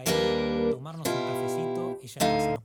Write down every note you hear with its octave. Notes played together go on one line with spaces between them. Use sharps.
D#2 G3 A#3 D4 A#4 B4
B2 E4 F4 G4
D2 D3 D#4 F5